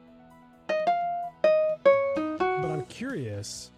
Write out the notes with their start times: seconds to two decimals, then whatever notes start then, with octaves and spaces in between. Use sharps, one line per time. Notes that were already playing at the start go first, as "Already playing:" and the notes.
0.69 D#5
0.87 F5
1.44 D#5
1.85 C#5
2.16 D#4
2.40 F#4